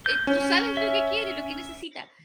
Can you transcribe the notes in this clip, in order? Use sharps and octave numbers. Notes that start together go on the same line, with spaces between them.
G6
C#4
E5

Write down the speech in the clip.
Eh, tú sabes lo que quiere, lo que necesita.